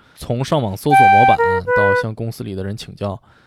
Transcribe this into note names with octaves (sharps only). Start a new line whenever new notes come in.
G5
A#4
B4